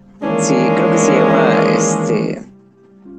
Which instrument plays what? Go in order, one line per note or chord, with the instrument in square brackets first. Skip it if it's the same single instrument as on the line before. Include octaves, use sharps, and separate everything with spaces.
[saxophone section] D#3 E3 G#3 A#3 C#4 D4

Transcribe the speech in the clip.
Sí, creo que se llama este.